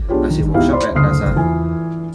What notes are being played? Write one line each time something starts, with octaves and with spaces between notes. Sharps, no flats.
B3 D4 F4 G4 G#4 C#5
D#3
G#1 E2 D#4 E4 G4 F5
C5 D5 B5 C6
F#1 D3 C6 D#6 F6 C7
E3 F4 G#5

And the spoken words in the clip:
ngasih workshop kayak ngerasa